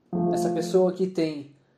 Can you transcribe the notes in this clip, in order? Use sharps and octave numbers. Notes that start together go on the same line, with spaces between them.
F3 A3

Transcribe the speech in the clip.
Essa pessoa que tem